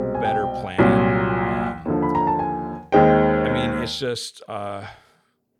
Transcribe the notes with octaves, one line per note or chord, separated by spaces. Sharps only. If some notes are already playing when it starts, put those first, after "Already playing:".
Already playing: C2 B2 G#3 C4
G#5
G5
C2 A#2 F#3
D#2 D3 F3
B5
A#5
A5
G#5
D#2 D#3 G#3 C4 G5